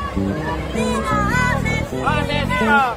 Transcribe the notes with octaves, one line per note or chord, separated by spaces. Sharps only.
G2
D#3
A3
B1
D#1
C3
E1
F#1
A3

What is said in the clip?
¡Dina, asesina!